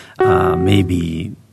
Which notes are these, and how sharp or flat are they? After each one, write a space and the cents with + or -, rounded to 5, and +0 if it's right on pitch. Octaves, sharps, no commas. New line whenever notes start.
F#4 +20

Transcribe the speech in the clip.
uh, maybe